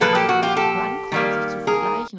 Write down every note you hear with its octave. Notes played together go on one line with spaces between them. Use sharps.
A#2 F3 A#3 A4 B4
G4 A4
F#4
F4 G4
G4 A4
D#3 G3 A#3
G#4 A#4